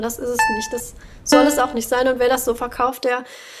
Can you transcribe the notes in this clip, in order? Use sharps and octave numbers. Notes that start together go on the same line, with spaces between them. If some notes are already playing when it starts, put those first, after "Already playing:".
A5
D4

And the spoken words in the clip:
Das ist es nicht. Das soll es auch nicht sein. Und wer das so verkauft, der,